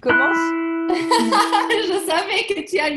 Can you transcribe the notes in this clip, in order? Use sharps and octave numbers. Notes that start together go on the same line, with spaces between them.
E4 B5 C6 F#6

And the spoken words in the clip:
commences? Je savais que tu allais